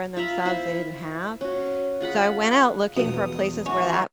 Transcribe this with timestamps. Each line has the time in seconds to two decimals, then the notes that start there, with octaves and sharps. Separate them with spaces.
0.17 F4 E5 A#5 B5
0.45 E4 C5
1.41 C#4 F#4
2.01 F4 G#4 F#5 B5
2.97 A#1 E2 B2 D#6
3.66 E3 C#4 F#4 C#6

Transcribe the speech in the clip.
in themselves they didn't have. So I went out looking for places where that